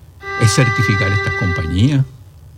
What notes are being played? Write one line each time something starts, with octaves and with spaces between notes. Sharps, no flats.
G4 B6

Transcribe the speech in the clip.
es certificar estas compañías,